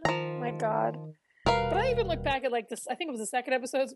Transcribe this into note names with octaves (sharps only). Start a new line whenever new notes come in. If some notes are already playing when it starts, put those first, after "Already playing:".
D#3 F3 A#5
D#1 B2 G3 A#4 B4 F5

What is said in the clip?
Oh my god. But I even look back at like this I think it was the second episode